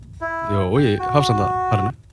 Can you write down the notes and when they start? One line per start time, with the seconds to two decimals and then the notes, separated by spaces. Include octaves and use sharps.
0.21 E4
0.75 G5
0.99 F#4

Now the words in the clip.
jú, í hafsandaparinu